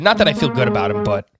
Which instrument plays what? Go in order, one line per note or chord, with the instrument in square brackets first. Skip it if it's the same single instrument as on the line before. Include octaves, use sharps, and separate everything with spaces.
[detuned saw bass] G#3
A#3
A#3
[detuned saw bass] G#3 [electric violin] G#4
[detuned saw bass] G#3